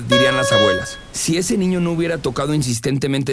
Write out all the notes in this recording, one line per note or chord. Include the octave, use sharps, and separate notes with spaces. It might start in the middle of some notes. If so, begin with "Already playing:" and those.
C#5
C#5
C#5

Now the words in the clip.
dirían las abuelas. Si ese niño no hubiera tocado insistentemente